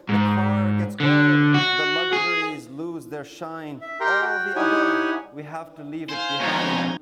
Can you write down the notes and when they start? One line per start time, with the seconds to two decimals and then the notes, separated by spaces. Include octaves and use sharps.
0.09 G#2
1.00 D3
1.54 F#4
2.13 G#4
3.81 E5
4.00 G4 A#4 G5 A#5 C6
4.22 F#4 G5
4.56 D#4 E4 G4 C#5 F#5 G#5
6.09 C5 F5 G#5
6.40 F2 G#2 B2 C#5 G#5 A#5 G6 G#6